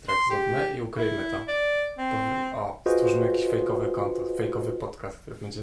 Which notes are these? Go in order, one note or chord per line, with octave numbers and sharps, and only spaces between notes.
C6
G4
E4
D5
C4
F4 F#4 G#4 B4 C5 D#5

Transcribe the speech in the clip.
track zróbmy i ukryjmy to. Powiem, o, stwórzmy jakiś fejkowe konto, fejkowy podcast, który będzie